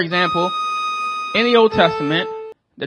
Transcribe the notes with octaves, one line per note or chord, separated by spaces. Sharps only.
D#6
A4